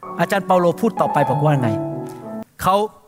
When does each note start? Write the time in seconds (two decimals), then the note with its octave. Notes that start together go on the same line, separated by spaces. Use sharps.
0.03 F#3 C#6
0.34 F#3
0.50 B5
0.66 F#3
0.97 G#3 G#5
1.09 A5
1.22 G#5
1.28 D3
1.60 E4
1.91 B2
2.22 A3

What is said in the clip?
อาจารย์เปาโลพูดต่อไปบอกว่าไงเขา